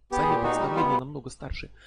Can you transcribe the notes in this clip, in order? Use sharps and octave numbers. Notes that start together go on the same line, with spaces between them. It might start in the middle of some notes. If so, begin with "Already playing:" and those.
B3 G4
G#4
A#2 G4
D#4 F#4
G3
B3 F4